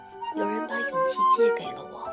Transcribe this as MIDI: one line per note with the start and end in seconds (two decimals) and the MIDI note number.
0.21 0.29 82
0.34 0.65 63
0.70 0.87 73
0.91 1.10 72
1.15 1.32 84
1.36 1.55 70